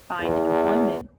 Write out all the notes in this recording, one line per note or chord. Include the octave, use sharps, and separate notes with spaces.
E2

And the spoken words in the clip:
find employment